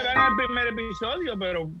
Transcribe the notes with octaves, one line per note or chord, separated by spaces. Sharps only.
C6 D#6 A#6